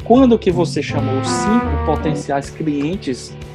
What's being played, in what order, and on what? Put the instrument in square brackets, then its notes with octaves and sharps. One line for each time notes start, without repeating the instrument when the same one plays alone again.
[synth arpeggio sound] C#2
C#3 F#3 B3
[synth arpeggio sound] A2 [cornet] C4
[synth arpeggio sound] F3 A3 [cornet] B3
[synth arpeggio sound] D#2 [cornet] A#3
[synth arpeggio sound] D3 F#3 B3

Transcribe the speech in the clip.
Quando que você chamou cinco potenciais clientes